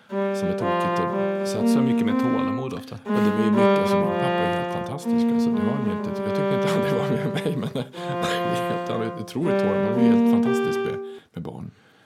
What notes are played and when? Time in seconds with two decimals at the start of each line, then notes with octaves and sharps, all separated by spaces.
0.11 G3
0.61 F3
1.11 G3
1.59 A#3
2.08 C4
3.07 G#3
3.55 G3
4.05 F3
5.04 A#3
5.53 G#3
6.02 G3
7.99 F3
9.45 G3
9.95 A#3
10.45 G4